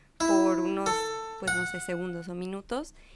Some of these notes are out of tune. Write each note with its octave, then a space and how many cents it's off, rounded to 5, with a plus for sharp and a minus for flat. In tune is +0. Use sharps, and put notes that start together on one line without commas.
E4 -5
A4 +15
F#5 -15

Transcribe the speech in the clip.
por unos, pues no sé, segundos o minutos